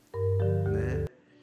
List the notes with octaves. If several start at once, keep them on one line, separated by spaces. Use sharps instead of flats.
G2 A#4
D3 F3 G4
D2 G4
A4